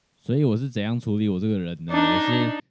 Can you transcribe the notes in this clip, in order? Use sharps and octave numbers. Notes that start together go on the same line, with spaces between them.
D4 D#4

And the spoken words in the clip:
所以我是怎样处理我这个人呢？我是